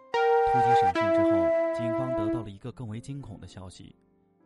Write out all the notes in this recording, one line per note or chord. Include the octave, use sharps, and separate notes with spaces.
A#4 G5
E4 E5